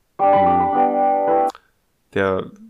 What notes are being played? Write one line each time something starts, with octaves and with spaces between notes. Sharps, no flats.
G3 D4 D6
B5
D6
B5
G3 B3 D4
A3 E4 B4